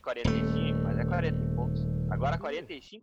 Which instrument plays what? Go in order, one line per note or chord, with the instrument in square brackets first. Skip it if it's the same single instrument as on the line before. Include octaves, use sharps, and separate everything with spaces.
[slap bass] D#1 A3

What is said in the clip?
45, mas é 40 e poucos. Agora 45,